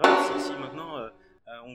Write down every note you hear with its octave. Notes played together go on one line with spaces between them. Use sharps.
F#3 D4 G4